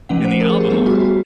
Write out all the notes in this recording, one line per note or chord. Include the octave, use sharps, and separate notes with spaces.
F3 A3 C#4 F#5
C5
A#4
G#4
G4
G3 B3 D4 G#4
F#4
G4
F#4